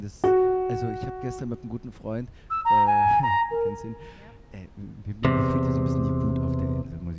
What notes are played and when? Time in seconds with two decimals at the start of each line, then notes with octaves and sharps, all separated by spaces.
0.24 F#4
2.50 E6
2.65 A#5
2.86 G#5
3.22 A#5
3.51 A#4
5.25 E2 C3